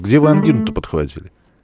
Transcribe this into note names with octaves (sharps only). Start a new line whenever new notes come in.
D4
G3
A3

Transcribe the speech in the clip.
Где вы ангину-то подхватили?